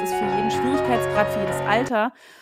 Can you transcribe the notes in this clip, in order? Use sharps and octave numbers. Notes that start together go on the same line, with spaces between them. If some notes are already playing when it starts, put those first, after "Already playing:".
Already playing: F#3 G#5
F#5
F#1
G#5
F#2
D#5
C#3
C#5
F#3 D#5
F#1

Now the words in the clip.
ist für jeden Schwierigkeitsgrad, für jedes Alter.